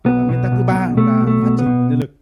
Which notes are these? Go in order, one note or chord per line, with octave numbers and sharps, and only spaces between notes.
B1 B3
B2
B1
B2
B2 A3
B1
A3
B2
B3
B2